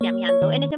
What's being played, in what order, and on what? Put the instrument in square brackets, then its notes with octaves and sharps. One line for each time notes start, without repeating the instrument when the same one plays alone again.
[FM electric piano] A#3 C#5
C#5
D#3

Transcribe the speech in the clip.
de amianto. En ese